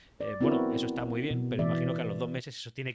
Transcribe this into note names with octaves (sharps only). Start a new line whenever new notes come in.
D5
B3 C4 E4 F#4 A#4
B2
E3 D5 E5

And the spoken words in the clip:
eh, bueno, eso está muy bien, pero imagino que a los dos meses eso tiene